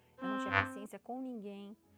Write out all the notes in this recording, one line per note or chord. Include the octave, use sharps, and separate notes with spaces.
C4
G2